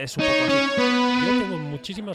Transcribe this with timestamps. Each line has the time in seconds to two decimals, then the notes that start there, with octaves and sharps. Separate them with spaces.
0.19 D#4 C#5
0.49 C#4 C#5
0.78 B3 B4